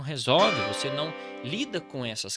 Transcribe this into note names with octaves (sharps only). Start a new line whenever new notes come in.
G2 C4 D5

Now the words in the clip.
resolve, você não lida com essas